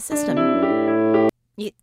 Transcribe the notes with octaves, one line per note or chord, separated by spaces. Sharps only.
D4
B2
C3 E4
F#2
G4
A2
E4
G4